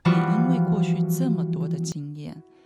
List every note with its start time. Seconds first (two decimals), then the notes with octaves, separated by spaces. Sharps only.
0.05 E3 F3 G3 B3 F4 F#4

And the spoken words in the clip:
也因为过去这么多的经验，